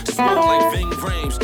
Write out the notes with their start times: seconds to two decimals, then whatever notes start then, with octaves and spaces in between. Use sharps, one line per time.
0.19 B3
0.28 G4
0.36 E4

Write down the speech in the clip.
Swole like Ving Rhames.